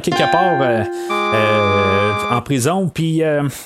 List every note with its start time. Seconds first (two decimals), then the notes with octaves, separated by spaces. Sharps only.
0.11 F4 G5
1.10 G#3 D6